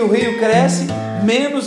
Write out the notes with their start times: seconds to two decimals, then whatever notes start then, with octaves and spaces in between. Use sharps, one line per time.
0.21 A#4
0.52 F3
0.89 A2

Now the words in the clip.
o rio cresce, menos